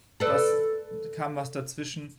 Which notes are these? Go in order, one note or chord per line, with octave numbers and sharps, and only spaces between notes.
A4 B4 D5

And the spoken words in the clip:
was kam was dazwischen.